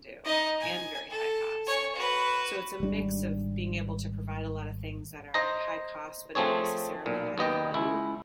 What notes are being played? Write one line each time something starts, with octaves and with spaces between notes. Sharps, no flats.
D#4 D#5
G#5
A4
C#5 G#5
F#4 B4
G#1 G#2 G3 D4
C5 D#5 A#5
F3 A3 C4 G#4 C#5
B1 A#2
D#2 B3 D#5 G5
C#2 E4